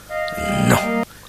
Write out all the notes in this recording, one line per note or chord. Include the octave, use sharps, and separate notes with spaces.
D#5 F5
G3
A#3